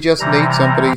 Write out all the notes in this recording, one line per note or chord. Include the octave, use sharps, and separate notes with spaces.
C3 E3 G3 A#5
A#5